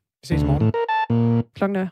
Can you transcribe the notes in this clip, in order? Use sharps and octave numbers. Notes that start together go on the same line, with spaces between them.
D2
A2
A#4
A5
A#2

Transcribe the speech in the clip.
Vi ses i morgen. Klokken er